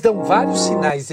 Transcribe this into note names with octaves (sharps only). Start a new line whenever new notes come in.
G#2 D#3 F#3 C#4
F#4
F4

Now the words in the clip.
dão vários sinais